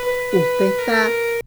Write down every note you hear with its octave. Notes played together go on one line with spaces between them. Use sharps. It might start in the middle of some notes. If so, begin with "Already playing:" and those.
Already playing: B4
B4
A#4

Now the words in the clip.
usted está,